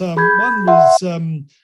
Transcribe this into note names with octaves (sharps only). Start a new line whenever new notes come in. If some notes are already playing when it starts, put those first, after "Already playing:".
G#4 B5 G6 G#6
E5 F#5 C6